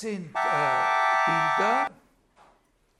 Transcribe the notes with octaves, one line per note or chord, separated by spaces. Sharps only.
E5 F#5 G5 A5 A#5 D6